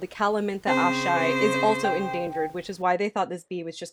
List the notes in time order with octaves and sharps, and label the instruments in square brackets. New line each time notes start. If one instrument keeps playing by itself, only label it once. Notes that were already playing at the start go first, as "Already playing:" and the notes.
[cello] C#3 C5 [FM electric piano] C4
[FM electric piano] G5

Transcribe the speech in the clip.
the Calamintha ashei, is also endangered, which is why they thought this bee was just